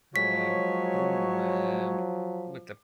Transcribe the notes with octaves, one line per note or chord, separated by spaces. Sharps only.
F3 F#3 G#3 C#5 B6